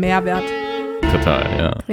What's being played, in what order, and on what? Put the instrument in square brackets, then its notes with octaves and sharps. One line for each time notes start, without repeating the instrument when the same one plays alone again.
[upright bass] D3 F4 [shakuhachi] A4
[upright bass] A#3 [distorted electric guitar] C#4
[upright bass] D2 C#3 [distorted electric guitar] A3 C4 [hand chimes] E4 [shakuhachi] F4